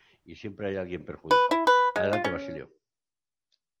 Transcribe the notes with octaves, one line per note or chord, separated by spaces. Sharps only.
B4
E4
B4
G#3
F4
C#4